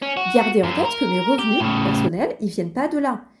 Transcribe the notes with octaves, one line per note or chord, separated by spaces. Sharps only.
C#4
F#4
F#2
A#4
G4
A2 C#3